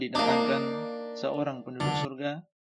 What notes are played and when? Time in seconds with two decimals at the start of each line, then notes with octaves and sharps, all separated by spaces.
0.15 A#3 D4 D#4
1.80 D3